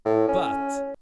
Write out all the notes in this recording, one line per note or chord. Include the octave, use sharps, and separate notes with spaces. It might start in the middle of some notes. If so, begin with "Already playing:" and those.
A2
C#4